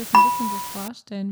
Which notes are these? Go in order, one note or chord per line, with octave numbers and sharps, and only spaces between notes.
B5